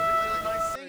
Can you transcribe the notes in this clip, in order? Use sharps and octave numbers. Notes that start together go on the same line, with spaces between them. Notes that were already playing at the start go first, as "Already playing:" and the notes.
Already playing: E5
E5